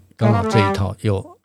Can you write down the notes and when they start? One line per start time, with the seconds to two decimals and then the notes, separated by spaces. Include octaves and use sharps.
0.23 G#3
0.33 A#3
0.42 A3
0.52 G3